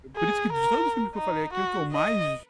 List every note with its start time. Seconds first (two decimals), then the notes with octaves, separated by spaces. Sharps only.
0.16 G#4
0.53 A#4
1.15 D#4
1.53 F#4
1.92 D#5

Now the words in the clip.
Por isso que de todos os filmes que eu falei aqui, o que eu mais